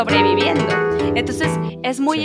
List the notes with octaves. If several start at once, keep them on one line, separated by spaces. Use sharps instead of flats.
G2 G#4 A#4
G4 A4
E3 A3
F#4 G#4
G2
E3 A3